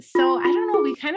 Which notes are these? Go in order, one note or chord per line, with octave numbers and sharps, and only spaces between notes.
F4
F4
G#4